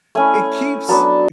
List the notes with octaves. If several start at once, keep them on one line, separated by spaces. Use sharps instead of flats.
A3 C#4 E4 G#5
F#3 B3 D4 A5